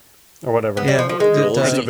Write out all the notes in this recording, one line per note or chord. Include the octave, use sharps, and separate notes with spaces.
B3
G3
F3
F3
G#3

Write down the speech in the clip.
or whatever. Yeah. w- did, uh, Ezekiel.